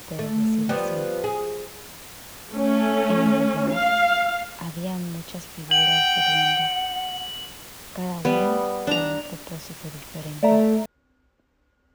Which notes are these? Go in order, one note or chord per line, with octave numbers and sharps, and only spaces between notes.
A3
F3 G3 B3
G#4
A3 C#4
F5
F#5 G5 F#7
G3 B3
D4 A#5
A3 D5 E5 A#5